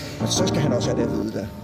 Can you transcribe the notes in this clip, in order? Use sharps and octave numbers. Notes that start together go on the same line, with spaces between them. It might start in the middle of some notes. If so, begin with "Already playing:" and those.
A#1
G#2 G3 A#3
A#1
G#2 G3 A#3
D#2
C#3 G3 A#3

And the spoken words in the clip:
Men så skal han også have det at vide, da.